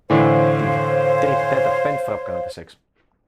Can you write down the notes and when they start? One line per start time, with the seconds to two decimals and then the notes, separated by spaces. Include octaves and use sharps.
0.10 A2 D3 E3 C5 C#5 F5